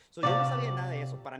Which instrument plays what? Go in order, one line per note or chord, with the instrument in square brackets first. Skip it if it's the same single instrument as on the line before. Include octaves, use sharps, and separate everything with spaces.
[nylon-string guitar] C3 F5 [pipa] F3 F#4 D5